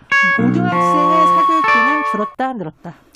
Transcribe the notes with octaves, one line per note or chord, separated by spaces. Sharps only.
C#5
B1
F3 C#6
A4 D5